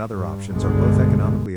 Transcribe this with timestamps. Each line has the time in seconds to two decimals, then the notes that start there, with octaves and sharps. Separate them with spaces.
0.15 G2
0.50 G1 C2 G2 B2 D3 G#3